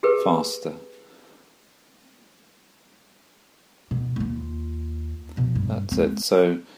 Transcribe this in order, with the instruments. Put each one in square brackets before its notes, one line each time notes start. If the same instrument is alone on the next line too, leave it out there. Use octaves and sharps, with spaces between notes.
[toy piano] G4 G#4 A#4 B4
[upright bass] B2
D#2 F4
B2 F3
G2
G#3 C4